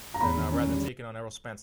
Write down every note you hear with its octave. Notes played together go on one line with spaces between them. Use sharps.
A#5
E2 B5
D#3
C#4
G3